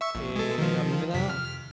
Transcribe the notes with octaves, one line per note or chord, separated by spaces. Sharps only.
E5 C#6 E6
A#1
G#3 A4
D#3 F3
F2 C3 B6
F6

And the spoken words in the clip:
Eh, a mí me da